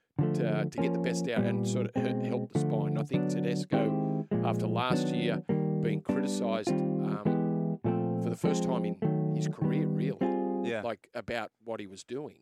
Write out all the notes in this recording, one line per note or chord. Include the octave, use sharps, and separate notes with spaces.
D3 F3 A3
F3 A#3 C#4
A#2 G3 B3
B2 G#3 C4
D3 F3 A3
D3 F#3 B3 D4
D#3 G#3 C4 E4 G4
A#2 F3 G#3
D#3 F#3 B3 D4
D#3 G3 A#3
G3 B3 D4
D#3 G3 C4 F4
E3 G#3 B3 E4 G4
A#2 F3 A3 C4
F3 G#3 C4
D#3 F#3 A3
D#3 G3 B3
G3 C4 F4 G#4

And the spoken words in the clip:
to, to get the best out and sort of he- help the spine. I think Tedesco, after last year being criticised um, for the first time in his career, really, Yeah. like about what he was doing.